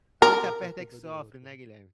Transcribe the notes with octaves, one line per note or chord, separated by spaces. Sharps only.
A#4